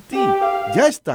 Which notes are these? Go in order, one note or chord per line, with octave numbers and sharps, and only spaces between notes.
G4
F5